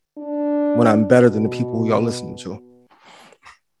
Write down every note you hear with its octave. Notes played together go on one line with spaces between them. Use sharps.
D4
B2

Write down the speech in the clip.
when I'm better than the people who y'all listening to.